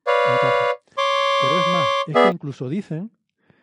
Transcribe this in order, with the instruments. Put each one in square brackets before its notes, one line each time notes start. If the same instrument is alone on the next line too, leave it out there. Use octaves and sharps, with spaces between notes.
[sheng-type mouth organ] B4 C#5 D5 F5
C#5 C6 D6
B3 G#4 D5 E5